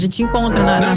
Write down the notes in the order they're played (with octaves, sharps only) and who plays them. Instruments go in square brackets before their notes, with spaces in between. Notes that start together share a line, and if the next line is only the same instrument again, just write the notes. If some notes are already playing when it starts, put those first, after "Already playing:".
[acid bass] F#1 [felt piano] A#4
[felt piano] D#2 A2 B4
C#5 F5 G#5
A4 G#5